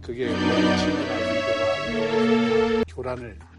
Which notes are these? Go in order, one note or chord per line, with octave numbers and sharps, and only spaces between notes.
F#2 B3 D4 D#4 D5 G6
C#5 E5
A#3 A4